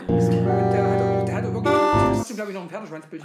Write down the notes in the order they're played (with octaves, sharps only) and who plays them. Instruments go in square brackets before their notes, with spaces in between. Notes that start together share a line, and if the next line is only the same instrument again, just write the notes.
[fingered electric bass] F#2 A#2 [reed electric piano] F3 D4 A#4
[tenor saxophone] G3 [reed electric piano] F#4 F#5
[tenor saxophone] D4 [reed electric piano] D#4 F4 G4
[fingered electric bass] G#1 A2 C3 [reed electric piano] F4 A#5